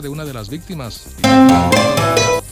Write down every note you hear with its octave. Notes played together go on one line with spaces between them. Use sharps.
C4
F2
C5 D5
E3
B4